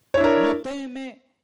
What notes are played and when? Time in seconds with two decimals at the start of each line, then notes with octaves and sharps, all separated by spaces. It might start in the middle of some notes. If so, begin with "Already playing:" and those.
0.14 C#5
0.17 E4
0.21 D4
0.24 A#4